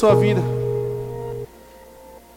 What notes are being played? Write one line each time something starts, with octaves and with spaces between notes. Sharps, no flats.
B2 G#4 A#4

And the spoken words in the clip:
sua vida.